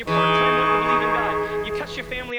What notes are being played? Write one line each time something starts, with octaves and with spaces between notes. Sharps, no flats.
E3 D#4 G#4 C#6